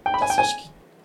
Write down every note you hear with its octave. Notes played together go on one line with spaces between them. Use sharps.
G5
B5
G#5
G5
G#5